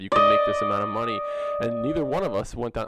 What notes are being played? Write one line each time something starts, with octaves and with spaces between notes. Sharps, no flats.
D5 D#5